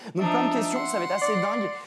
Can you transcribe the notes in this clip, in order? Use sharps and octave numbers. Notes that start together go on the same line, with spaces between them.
F3 D4 D#4 E5
F#5 C6
D5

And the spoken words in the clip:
Donc plein de questions, ça va être assez dingue.